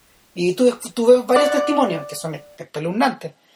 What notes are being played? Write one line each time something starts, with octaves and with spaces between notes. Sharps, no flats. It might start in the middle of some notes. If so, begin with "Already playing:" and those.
D5 F#5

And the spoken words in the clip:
Y tú, tú ves varios testimonios que son espeluznantes.